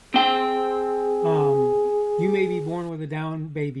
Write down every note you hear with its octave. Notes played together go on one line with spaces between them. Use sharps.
C4 G#4 G5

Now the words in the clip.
um, you may be born with a down baby.